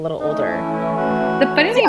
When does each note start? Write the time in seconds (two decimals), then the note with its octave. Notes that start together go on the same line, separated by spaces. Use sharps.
0.20 E3 A3 C#4 D#4
0.46 E4
0.72 E4
0.97 F#4